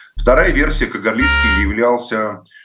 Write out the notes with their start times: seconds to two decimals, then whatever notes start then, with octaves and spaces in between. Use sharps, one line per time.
0.17 D1
1.21 C#2 A#4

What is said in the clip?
Вторая версия, Кагарлицкий являлся